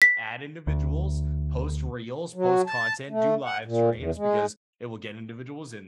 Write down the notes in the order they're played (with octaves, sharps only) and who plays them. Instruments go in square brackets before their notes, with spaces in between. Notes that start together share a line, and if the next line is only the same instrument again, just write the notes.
[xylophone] B6
[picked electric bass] D2
[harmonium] F#3
A5
A3
F#5
A#2
E2
G#3